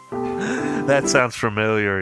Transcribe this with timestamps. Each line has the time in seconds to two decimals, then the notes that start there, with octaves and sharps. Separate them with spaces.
0.12 B2 A3 G4
0.57 D3 B3 E4 G4
1.03 G3 E4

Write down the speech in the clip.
That sounds familiar.